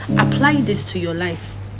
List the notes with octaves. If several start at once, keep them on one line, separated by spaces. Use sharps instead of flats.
C#3 G#3 D#4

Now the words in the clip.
Apply this to your life.